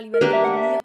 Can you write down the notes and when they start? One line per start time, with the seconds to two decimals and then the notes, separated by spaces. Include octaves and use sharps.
0.14 A#4
0.21 A#3 D4 G4 B4
0.33 E5
0.44 F#5
0.57 E5